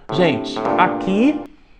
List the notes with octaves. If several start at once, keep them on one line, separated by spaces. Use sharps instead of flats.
A2 D3 A3 C4 G4
A2
G2 A#2 D3 A3 D4 F4